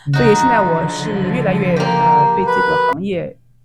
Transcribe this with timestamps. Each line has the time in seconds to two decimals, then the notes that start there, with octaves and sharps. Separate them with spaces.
0.13 D3 F3 F#3 D#4 F#4
1.76 A#3 G4
2.46 B4